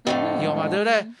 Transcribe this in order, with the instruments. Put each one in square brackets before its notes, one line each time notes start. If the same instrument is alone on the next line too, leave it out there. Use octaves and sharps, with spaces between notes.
[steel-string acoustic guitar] F2 A2 D3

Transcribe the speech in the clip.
嗯哼有嘛，对不对？